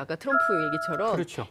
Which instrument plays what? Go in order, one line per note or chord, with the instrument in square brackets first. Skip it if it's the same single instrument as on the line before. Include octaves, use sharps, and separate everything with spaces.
[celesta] E5 E6 F6 G#6